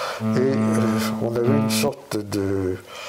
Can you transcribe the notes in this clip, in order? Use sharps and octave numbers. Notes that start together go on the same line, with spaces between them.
A2
A2
A2